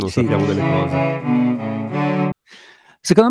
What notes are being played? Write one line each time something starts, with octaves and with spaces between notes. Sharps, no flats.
D3 F#3
C#3 E3
C#3 E3
B2 D3
A2 C#3
D3 F#3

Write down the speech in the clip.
non sì. sappiamo delle cose. Secondo